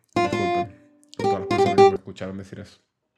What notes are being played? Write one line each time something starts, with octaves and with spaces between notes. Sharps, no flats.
F4
D4
F4
A#4
G4
F4
G4
F4
G4